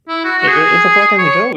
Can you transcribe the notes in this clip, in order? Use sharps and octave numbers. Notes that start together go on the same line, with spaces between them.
E4
F#4
F#4
G#4
C#5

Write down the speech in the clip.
It, it- it's a fucking joke.